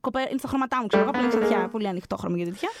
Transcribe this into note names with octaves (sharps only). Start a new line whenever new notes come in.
G3 A3
B3
A#3
A3
G#3 A#3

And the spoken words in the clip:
Κοπέ... Είναι στα χρώματά μου, ξέρω εγώ. Απλά είναι ξανθιά. Πολύ ανοιχτό χρώμα για τέτοια.